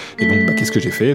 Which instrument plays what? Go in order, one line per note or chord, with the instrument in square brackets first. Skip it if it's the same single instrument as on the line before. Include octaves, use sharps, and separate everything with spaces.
[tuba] A3 [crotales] B6 G7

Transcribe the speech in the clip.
Et donc, bah, qu'est-ce que j'ai fait?